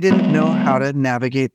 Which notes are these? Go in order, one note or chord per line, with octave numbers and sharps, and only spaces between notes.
F#3 G#3 B3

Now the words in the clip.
didn't know how to navigate